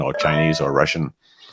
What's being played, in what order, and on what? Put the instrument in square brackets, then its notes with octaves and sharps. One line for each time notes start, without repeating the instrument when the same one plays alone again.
[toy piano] D5
E6
B5
E5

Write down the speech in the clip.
or Chinese or Russian.